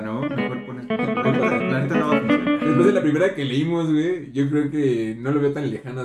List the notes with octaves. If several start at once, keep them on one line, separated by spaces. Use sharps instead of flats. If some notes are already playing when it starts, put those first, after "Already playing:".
D4
C#4
G#3 B3
A3
B3
A3
B3
A3
B3
A3
B3
F#3 A3
G#3 B3
A3 C#4
B3 D4
D4
B3 D4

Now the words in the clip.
¿no? Mejor pones como, pues la neta, la neta no va a funcionar. Después de la primera que leímos, güey, yo creo que no lo veo tan lejano